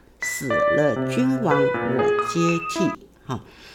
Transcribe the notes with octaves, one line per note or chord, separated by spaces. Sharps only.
B6
D5
C3
B4
A#2
G#4
D#6
E7
E4